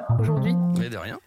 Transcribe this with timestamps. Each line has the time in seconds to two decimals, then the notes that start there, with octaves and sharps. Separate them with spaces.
0.09 A#2
0.19 A2
0.28 D#3
0.37 C3
0.46 F3